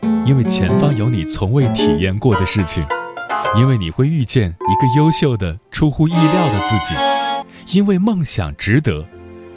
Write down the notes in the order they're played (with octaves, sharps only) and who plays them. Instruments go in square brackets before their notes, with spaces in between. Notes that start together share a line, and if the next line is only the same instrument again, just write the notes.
[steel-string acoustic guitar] E2 A3
F#3
C3 F3 G3
D#4
F2 A2 G#4 E5
A3 D4 D#4 G#4
[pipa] C#3 A#4 B5
A3
F4 B4 A#5
F5
A3 F4 F#4 G#4
F#4 G#4 C5 D#5
[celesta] F#4 A5
[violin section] D4 D#4 G#4 C5
F#5 C6
A#3 C#4 G#6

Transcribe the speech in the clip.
因为前方有你从未体验过的事情，因为你会遇见一个优秀的、出乎意料的自己，因为梦想值得。